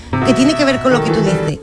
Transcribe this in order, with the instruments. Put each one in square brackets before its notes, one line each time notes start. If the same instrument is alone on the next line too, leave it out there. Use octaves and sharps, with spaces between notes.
[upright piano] C3
[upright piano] B2 [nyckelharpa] E5
[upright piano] D#3 [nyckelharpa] A4
[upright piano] E3
G3